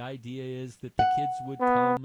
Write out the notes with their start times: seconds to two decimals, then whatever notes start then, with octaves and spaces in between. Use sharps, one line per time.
0.99 F#5
1.61 B3